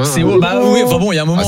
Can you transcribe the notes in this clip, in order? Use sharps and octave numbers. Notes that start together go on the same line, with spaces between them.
D#4
F#4
A#3
B3